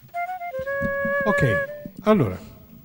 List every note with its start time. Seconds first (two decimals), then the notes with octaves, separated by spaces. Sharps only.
0.14 F5
0.27 F#5
0.39 F5
0.52 C5
0.65 C#5
1.67 D5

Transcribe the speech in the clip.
Ok, allora,